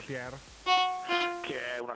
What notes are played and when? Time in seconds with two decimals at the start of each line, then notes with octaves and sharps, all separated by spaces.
0.66 F#4
1.09 F4